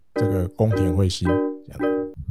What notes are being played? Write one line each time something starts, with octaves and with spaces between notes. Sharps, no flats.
D4 F#4 A#4 D5
D4 F#4 A#4 D5
D4 F#4 A#4 D5
D4 F#4 A#4 D5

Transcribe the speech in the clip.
这个宫田惠心这样子。